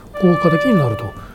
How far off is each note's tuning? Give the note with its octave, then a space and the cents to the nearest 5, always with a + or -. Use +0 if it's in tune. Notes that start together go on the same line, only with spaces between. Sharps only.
D5 -10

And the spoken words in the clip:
効果的になると